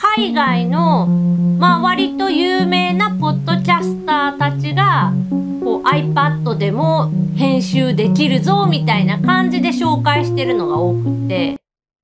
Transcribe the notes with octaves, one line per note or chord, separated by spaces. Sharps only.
A#3
F3
F3
F3
F3
A#3
C#4
C#4
F#3
F#3
C#3
F#3
F#4
C#4
C#3
C#3
F#3
C#4
F#4
D#3
D#3
D#3
D#3
F#3
F#3
D#3
F#3
D#3
D#3
F#3
B3
C#4
A#2
F4
F4
A#2
C#4
C#4